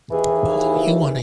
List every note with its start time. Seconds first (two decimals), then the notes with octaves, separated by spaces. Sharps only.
0.11 D#2 E3 G#4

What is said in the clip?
Oh, you want a